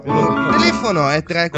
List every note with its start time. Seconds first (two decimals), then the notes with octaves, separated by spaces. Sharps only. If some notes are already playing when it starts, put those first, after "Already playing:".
0.09 A2 G#3 C#4 A5 C#6
0.23 B5 D6
0.35 C#6 F6
0.49 C#2 B2 A3 C#4 B5 D6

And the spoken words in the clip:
Quello di... Il telefono è 3...